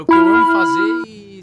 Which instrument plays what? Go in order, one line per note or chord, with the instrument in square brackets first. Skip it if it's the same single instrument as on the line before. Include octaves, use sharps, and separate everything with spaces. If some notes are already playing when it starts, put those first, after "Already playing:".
[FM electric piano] E4 B5 F6